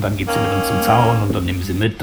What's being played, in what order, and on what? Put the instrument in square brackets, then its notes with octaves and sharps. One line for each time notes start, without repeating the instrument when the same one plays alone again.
[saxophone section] D#3 A#3 C#4